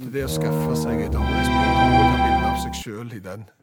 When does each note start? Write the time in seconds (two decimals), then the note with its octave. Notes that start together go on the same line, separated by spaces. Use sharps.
0.23 D#2
1.16 C#2 B2 F3 E4 G5